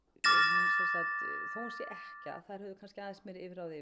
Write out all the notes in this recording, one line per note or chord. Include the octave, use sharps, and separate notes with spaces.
D6 F6 A6 A#6 E7